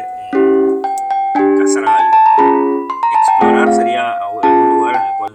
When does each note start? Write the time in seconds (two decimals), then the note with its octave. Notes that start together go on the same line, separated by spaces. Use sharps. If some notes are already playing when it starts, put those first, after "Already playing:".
Already playing: F#5
0.33 C#4 E4 G4
0.84 G5
1.11 G5
1.35 D4 G4 G#5
1.87 A5
1.99 G#5
2.13 A5
2.26 A#5
2.38 C#4 F4 G#4 B5
2.90 C6
3.03 A#5
3.15 A5
3.28 G5
3.41 A3 C4 F4 G#4 F#5
3.67 F5
4.43 C#4 F4 G#4 A5
4.94 G5